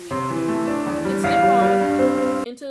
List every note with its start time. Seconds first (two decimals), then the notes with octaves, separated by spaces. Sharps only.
0.11 C3 C6
0.30 E3
0.48 A3
0.67 D4
0.86 E2
1.05 G3
1.24 E2 F5
1.42 G3
1.61 G3
1.81 G2
1.99 C4
2.18 C4